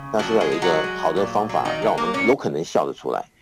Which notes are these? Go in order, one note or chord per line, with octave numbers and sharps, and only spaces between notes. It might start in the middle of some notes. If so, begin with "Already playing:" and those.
Already playing: C#3
F3 F#3 F#4
G#3 G#4
G#3
F#3 F#4
G#3
A#2
F#3
D#3 D#4
F#3
A#3 A#4
A#2 C#4 C#5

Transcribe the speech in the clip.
那是不是要有一个好的方法，让我们有可能笑得出来？